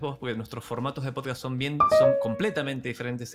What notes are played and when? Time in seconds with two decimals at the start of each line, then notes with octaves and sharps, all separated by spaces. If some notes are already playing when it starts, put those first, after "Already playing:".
1.80 D6
1.91 D#5
2.03 C#5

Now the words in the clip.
vos, porque nuestros formatos de podcast son bien, son completamente diferentes.